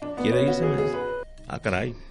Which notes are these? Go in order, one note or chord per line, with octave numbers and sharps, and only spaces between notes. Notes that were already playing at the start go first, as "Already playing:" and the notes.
D4
B3
C#4
F#4
G#4
G#4
B4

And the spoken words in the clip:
¿Quiere irse? Me dice. Ah, caray.